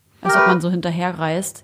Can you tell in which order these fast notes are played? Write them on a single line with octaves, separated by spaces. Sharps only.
G4 A#4 A3 B4